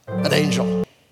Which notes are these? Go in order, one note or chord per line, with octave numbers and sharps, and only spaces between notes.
A2 F#3 C5
D5
D#5
A4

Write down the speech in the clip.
an angel.